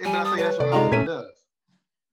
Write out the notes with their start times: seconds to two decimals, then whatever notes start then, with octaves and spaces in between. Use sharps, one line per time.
0.05 G3 G#5
0.24 A5 D#6
0.38 B4 C#5
0.60 C3 A4 D5
0.72 G#3 D#4 F4 A#5
0.92 A#2 A3 C#4 G#6 B6 D#7